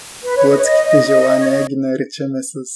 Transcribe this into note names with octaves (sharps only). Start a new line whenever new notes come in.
B4
C#5
D#5
C#5
D#5
C#5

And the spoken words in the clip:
плътските желания ги наричаме с